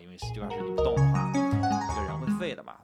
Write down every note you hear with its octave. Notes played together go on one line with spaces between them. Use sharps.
A#1 G#4
G#2
F#4 A#4
F#3
C#2 A#4 D#5
C#3 G#5 C#6
F#3 A#5 D#6
D#6
C#4 G#5 C#6
G#2
F#5
G#3 G#5
A#5
D#2 G#5 C#6
D#3
G#3